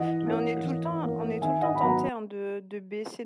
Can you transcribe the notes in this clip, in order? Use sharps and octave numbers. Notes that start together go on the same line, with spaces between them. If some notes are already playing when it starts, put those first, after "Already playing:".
Already playing: E3 D#5 F#5
A#3 C#4
E3
A#3 C#4
D#3 E5 G#5
D#5 F#5
B5
F#3 B3 F#5 A#5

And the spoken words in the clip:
de on est tout le temps, on est tout le temps tenté hein, de, baisser